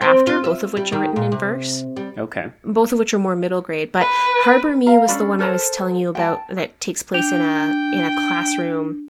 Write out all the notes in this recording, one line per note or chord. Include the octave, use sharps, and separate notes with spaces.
C4
F4
E5
G3
D#3
A#2
C3
G3
B4
F5 A#5
C#4 D4 A4 B5
A4 A#4 C5 A5
G5 A5
D4 G5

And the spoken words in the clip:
After, both of which are written in verse. Okay. Both of which are more middle grade, but Harbor Me was the one I was telling you about that takes place in a in a classroom